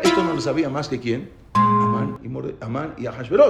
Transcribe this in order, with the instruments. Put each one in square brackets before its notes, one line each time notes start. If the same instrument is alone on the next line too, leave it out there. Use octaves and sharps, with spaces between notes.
[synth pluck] E4 F4 B5
[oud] A#2 G#3 [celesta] C6